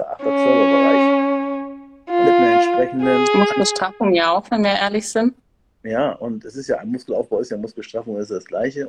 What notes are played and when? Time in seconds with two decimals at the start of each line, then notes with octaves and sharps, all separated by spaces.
0.24 C#4
2.10 F4
3.03 G#4